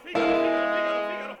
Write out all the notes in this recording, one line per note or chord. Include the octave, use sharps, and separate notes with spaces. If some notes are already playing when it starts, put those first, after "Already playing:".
G#3 B3 E4 A#4 F5